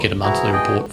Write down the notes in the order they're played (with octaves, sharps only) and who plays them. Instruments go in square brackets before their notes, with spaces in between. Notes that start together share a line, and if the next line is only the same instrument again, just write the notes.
[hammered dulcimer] E3 F#4 G#4 [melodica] E4 A#5
[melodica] G#4 D#5 G5 [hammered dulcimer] A5